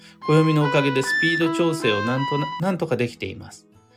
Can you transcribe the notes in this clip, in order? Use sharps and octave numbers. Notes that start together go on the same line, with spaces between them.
C6
B4
A6
E4
C5
B5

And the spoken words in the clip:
暦のおかげでスピード調整をなんとなんとかできています。